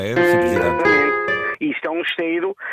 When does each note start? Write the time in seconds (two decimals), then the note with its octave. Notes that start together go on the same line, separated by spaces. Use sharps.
0.16 F3
0.56 B4
0.85 G#4
1.28 D5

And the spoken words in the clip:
é, Exatamente. Isto é um esteiro,